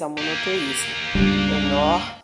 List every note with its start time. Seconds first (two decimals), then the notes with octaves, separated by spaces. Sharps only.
0.18 A#3 G4
1.15 C#2 G2 G3 D4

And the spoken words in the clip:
ao monoteísmo. Enor